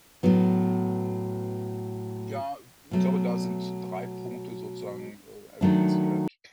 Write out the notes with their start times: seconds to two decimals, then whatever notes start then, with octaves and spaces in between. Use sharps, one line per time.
0.23 A2 F#3 B3
2.91 B2 F#3 A3
5.61 D#3 F#3 A3 D4